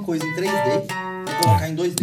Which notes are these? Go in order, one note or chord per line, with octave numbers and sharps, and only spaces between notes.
B4
G3 D5 A5 A#5
F#3 A#5
D4 D#4 A4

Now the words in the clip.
coisa em 3D e colocar em 2D.